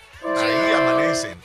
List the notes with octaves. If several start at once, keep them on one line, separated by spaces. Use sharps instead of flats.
E4 C5 D5